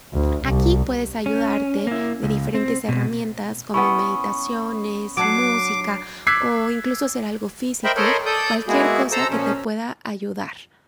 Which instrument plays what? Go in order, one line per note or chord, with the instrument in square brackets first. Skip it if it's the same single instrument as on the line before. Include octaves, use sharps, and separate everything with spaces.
[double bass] D2
C2
[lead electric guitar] C#4
A#3 E4
C#2
C4
B2
[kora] B3 C#4 E4 [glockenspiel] B5 D#6 [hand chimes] C#6
[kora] F#3 D4 F#5 [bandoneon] D6 [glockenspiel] C7 D7
[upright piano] D6 E6 F#6 G#6 B6 C7
[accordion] A#4 C5 D#5 E5 G5 B5
A4 A#4 C5 C#5 D#5 B5
A4 D5 D#6 G6
G#3 A#3 B3 E4 F#4 G#4
A4 C5 A#5 E6
A#2 F3 C#4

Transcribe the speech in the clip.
Aquí puedes ayudarte de diferentes herramientas como meditaciones, música o incluso hacer algo físico, cualquier cosa que te pueda ayudar